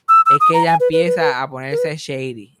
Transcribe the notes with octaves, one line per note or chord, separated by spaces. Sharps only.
E6
E6
D#6
A#5
G#5
B4
B4
B4
B4
A#4
B4